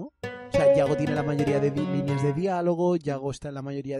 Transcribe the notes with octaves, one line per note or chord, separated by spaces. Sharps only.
B3
C#4
B3
B3
A#3
A#3
G#3
F#3
C#3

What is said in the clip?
O sea, Yago tiene la mayoría de líneas de diálogo, Yago está en la mayoría